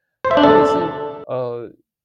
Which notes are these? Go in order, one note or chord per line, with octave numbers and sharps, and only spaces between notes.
C5
E5
D4
A4